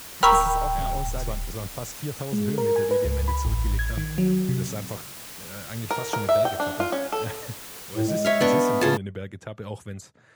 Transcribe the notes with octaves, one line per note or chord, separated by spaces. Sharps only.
D1 A#4 G5 B5 C#6 E6 F6
G#3
A#4
G#5
B4
C#2
B5
A1
G#6
D#3
F#3
C3
A#4
A#4
E5
G5
D4
F4
C#4
A4
A2
G#3
C#5 E5 F5
B3 D4 C#6
C#3 F4 G#4 A5